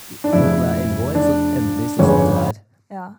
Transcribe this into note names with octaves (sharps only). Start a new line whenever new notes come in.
D4
F1 F2 C#3 E4
D4
G1 F2 C#3 C#4
C#4